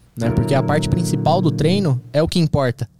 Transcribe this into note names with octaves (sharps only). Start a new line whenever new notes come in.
A#2 D3 F#3 E4 A#4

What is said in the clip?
né? Porque a parte principal do treino é o que importa.